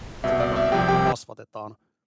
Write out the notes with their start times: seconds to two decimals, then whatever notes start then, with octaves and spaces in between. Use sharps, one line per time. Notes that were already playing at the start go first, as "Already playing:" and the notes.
0.24 C2 B2 E5
0.40 D5
0.56 E5
0.72 C2 C3 F3 G4 G5
0.88 G4 G5